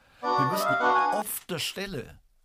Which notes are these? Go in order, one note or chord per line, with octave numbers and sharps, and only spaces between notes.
B3 D4 F#4 D5
G3 D#5
E5
F5
B3 D4 F#4 F#5
G#5